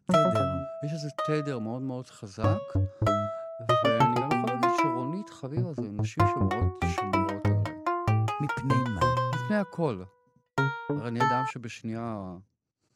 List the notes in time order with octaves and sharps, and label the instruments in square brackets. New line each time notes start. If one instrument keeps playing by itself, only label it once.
[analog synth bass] F#3
[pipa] E5
[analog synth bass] F#3
[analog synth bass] C#3 [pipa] E5
[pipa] D#5
[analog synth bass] G#2 [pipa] C#5
[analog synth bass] G2
A2
[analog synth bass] G#2 [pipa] E5
[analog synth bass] B2 [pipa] D#5
[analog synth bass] C#3 [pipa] D5
[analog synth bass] C#3 [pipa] A4
[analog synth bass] B2 [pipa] G#4
[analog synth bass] B2 [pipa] G4
[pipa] G4
F4
E4
[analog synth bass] B2
B2
A2
[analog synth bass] G#2 [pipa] F4
[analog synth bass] G2
[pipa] F#4
[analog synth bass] F#2
[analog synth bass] F2 [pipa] G4
[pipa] F#4
[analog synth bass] G2 [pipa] E4
[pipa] D#4
[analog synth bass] G#2 [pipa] D#4
[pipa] D#4
F4
[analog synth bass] A2 [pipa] G4
[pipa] G#4
A#4
[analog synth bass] A#2 [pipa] C5
[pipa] B4
[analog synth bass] B2 [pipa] C5
[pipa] C5
B4
[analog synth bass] C#3 [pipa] A#4
[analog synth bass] D3
[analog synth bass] C#3 [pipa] A4